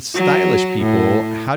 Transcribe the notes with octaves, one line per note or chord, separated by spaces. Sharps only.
F#3
A2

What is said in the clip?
stylish people, how